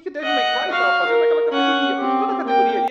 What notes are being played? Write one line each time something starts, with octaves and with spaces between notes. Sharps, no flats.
D#5 F#5
F#4 F5
A#4
C#4 F#5
C4 G4
A#3 G5